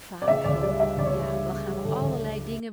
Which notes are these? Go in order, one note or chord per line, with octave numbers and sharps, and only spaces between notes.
D5
C#3 E5
C#2 D5
G3 D5
G3 E5
C#2 D5
C#5
G3
G3
C#3
G3
C#2 A4
C#2
C#3